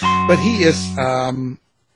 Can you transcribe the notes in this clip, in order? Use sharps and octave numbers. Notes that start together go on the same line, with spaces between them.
F#2 F#4 A#5 C6